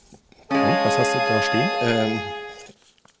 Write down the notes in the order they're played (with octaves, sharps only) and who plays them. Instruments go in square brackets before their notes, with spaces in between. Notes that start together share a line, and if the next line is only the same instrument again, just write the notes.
[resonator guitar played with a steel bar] G#3 C#4 [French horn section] G#4 [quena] F5 [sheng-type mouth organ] A5 D#6